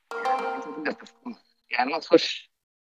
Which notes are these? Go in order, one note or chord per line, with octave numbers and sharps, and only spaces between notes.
A#3
C4
A#3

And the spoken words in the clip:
يعني أنت تقدر تفهمها. يعني ما تخش